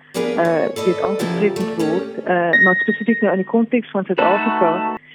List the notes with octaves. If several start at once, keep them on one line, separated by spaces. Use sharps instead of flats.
A#3 B3 D4 G#4 A#4 B4
C#5
A4 B4 D5 D#5
C#3 F3 F#3 E4 G4
A3 D5
A#3 C#4 G4
A#6
A3 D#4 F#4 A4 B4